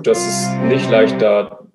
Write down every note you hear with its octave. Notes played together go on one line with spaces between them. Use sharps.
C3 G3 F4
C4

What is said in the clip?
Das ist nicht leicht, da